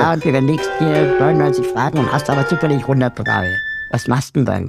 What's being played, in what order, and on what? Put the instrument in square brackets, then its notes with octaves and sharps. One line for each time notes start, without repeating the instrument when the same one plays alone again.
[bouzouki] B4
G4 C5 E5 F5
F#4 G#4 C#5 G5
D3 D4 G4 C5
F4 A#4 F5 G#5
[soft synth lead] A6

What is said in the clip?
da und überlegst dir 99 Fragen und hast aber zufällig 103. Was machst du denn dann?